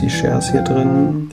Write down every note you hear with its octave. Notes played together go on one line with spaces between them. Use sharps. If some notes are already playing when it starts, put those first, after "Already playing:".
Already playing: E2 E3 G3 G#5
E3 G3
A#2 G5
G5
F3
F5
A#2 F5
F3